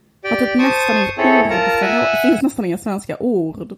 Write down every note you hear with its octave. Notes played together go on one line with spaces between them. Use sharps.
G4 D5 G5
C5 A5 C#6 D#6
C4 E4 G#4 A4 C#5
F4 A#4 A5 A#5
E5 F#5 G#5 E6